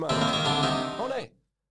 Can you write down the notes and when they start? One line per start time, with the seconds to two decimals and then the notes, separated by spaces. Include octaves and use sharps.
0.09 D#2 C3 C4
0.21 A#3
0.28 D#3
0.33 A#3
0.45 C2 D3 D4
0.63 C3 D#3 D#4